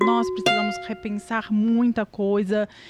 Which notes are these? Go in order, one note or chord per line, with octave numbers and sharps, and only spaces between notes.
F#4
F5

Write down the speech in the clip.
Nós precisamos repensar muita coisa.